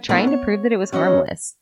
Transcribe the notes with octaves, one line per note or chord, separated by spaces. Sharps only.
A3 B3 D4 D#4 A#4 B4
C#5
F#3 C#4 C#5 D#5